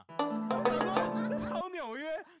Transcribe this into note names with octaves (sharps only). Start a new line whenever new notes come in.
E3
D4
A3
C3 C4
B3 D4
G#3
E3
F3
A3
D4